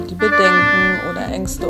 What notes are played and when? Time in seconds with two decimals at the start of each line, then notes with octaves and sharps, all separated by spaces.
0.20 D4
0.31 D5
0.43 D4